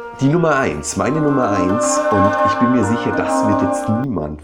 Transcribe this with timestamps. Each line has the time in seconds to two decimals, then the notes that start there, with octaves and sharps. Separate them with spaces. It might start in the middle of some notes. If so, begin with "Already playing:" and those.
Already playing: A#3
1.00 C4
1.14 D4
1.28 C4
1.42 D4
1.56 C4
1.69 D4
1.83 C4
1.96 D4
2.11 C4
2.24 D4
2.38 C4
2.83 A#3
2.98 C4
3.13 D#4
3.28 C4
3.44 D4
3.52 C4
3.60 D4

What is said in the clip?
Die Nummer eins, meine Nummer eins, und ich bin mir sicher, das wird jetzt niemand